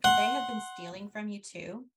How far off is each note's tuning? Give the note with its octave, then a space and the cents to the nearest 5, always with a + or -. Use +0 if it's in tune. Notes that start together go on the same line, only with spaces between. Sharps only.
F#5 +0 C6 +15